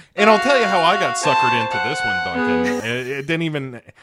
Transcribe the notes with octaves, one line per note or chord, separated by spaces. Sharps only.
F#4 F5
C5 A5
F#5
B3 G#4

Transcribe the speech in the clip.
And I'll tell you how I got suckered into this one, Duncan. It, it didn't even